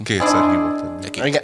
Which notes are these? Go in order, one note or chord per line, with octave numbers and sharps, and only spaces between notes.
G#3 D4 E4 G#4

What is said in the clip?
Kétszer hívott eddig. Engem,